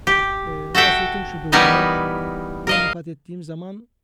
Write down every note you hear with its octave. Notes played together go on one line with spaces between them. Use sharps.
G4
F#4 A4 E5 G5
E3 G3 B3 D#4 A#4 C#5
A#4 D#5 F5